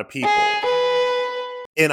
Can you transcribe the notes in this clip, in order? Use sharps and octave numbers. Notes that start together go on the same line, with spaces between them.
G#4
B4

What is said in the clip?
of people. And